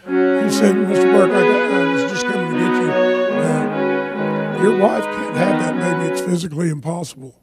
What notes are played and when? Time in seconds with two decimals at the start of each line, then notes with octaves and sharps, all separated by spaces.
0.08 F#3 C#4 F#4
0.48 G#3 C#4 F#4
0.88 F#3 C#4 F#4 C#5
1.29 B3 G#4 B4
1.70 C#4 B4
2.10 B3 F#4 B4
2.50 F#3 B3 D#4 F#4 B4
2.90 B3 F#4 C#5
3.31 D#3 G#3 B3
3.72 C#4 F#4 B4
4.12 D#3 G#3 C#4 B4
4.52 B3 F#4 B4
4.93 G#3 D#4 B4
5.33 D#3 B3 D#4 B4
5.73 F#3 C#4 B4